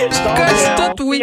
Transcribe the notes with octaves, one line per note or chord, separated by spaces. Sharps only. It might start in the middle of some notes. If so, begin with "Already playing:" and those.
Already playing: C3
F3 C4
D#3
G#3 D4 G#4
G#3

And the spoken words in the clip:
Donc, on tout, oui.